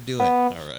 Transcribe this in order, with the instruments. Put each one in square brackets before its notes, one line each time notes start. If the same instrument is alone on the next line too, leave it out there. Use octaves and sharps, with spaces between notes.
[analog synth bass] B3